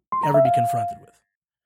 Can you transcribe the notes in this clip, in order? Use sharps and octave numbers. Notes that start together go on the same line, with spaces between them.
C6
A#5
E5
F5